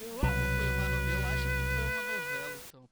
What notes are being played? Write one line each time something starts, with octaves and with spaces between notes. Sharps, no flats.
C2 B2 F#3 B4